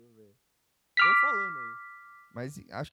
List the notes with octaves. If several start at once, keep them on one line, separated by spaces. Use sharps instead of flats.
D6 F6 B6